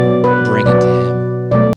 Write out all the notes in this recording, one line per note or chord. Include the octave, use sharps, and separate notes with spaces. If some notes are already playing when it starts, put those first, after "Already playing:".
Already playing: B2 F#3 B3 D5
B4
B2 F#3 B3 D5
B2 F#3 A3 D5